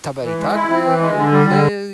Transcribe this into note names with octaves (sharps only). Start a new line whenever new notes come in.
E3
G#3
E4
C4
E3
G#3
D3
G3
D3